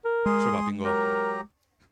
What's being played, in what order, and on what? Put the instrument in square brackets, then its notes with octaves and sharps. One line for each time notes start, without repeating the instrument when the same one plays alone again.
[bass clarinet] A#4
[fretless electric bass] G#3 [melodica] G#4 C6 D#6
[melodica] F#3 G4 A#5 [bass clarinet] A#4